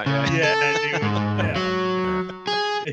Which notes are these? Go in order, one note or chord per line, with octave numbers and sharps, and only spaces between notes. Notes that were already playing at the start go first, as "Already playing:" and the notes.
C#3
A4
G#2
F#3
G#4